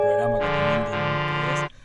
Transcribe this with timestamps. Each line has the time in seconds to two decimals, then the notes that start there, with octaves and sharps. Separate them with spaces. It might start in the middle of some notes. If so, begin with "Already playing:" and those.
Already playing: G#4 D5 G#5
0.39 D3 F3
0.91 D3 F3